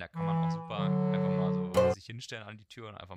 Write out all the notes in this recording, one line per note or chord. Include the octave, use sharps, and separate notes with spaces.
E3
D3 F#3
F#2 B2 F#4 C5